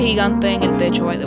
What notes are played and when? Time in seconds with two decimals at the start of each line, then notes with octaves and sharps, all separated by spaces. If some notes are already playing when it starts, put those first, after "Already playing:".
Already playing: D2 C3 G3
0.19 A#3
0.61 C3 G3 A#3 D4 G#4
0.88 A#3